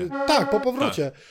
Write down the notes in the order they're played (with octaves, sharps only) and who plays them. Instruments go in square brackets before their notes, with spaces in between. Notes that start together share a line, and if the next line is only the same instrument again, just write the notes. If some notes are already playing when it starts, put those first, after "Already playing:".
[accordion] C#4